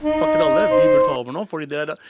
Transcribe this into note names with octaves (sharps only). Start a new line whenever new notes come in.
D#4
C5